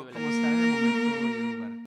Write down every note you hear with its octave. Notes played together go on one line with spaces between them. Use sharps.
A#3 A#4